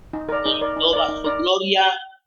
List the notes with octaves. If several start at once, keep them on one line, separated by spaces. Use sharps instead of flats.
D#4
A#4 D5
D#4
A#4 D5
D#4
A#4 D5
D#4
A#4 D5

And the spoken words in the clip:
con toda su gloria,